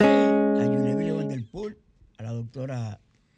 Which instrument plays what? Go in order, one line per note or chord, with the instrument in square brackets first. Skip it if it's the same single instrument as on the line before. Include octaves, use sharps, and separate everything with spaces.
[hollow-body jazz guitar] G#3 C#4